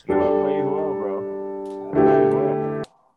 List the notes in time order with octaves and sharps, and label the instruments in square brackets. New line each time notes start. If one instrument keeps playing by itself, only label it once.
[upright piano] G3 D4 A4
D3 A3 E4 G4